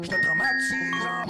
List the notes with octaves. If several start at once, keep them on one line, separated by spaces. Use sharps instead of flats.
A#6
G#6
C#6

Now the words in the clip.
Je te traumatise en